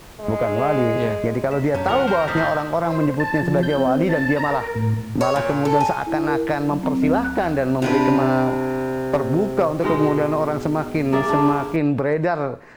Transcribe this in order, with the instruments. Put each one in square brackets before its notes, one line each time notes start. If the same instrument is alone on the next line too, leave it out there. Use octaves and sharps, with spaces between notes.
[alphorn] G#3
[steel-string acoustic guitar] A#3 [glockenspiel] B6 E7
[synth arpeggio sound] F#2 [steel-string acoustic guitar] C#4 F5 [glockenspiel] A5 A#5 G6
[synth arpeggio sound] C#2 F3 F#5 [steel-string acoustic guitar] A4 [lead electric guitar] A#4 [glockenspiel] F6
[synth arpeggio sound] C5 [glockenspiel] A#5 G6 A#6
[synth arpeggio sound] A#1 [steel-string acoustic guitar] A2 C3 [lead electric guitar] G3 C5 [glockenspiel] D6 D#6 B6
[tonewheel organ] C5
A5
F3
G6
C4
A5
A#5
A#4
A2
[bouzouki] C#5
A#2
A4
G#5
[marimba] E4
A#4
F#3
C4
D2
F#6
[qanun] C3 D4 B4
[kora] B2 D#3 G#3 D#5
A#3 G#4 D5 E5
D3 D4